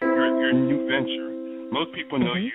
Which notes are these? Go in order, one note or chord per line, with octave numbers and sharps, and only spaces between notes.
C4 E4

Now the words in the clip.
your your new venture. Most people know mm-hmm.